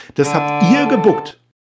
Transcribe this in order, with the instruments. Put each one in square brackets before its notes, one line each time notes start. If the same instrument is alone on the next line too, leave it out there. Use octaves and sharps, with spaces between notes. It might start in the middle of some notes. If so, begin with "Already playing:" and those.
[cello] D3
[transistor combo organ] A4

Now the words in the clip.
Das habt ihr gebuckt.